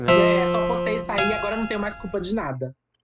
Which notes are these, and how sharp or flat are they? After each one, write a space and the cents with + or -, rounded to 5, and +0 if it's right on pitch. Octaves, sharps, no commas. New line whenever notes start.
F3 +5 E5 +0
F5 -20 G#5 +10